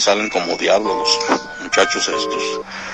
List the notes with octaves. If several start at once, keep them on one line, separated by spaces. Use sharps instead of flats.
C#7 E7
A#4 D5 A5 C6
F#6
F5 D#6 G6 C#7 G7
D#4 G4 A4 C#5 C6